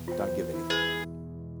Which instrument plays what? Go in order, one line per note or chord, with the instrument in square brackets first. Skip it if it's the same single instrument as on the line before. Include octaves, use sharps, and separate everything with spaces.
[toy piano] F4 G5 [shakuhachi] C5
[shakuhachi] E4
[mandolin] G#4 [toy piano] B4